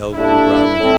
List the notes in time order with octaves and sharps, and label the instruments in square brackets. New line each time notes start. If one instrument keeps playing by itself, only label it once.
[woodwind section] A2 G3 A#3 D4 [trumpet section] E4
[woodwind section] A2 G3 C4